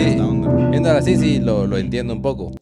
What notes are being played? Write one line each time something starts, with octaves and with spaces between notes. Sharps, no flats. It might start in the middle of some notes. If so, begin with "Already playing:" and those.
Already playing: E1 D2 C3 G3 E4
E1 E2 C3 F3 D4
C2 B2 G3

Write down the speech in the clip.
Esta onda. Viéndolo así, sí, lo, lo entiendo un poco.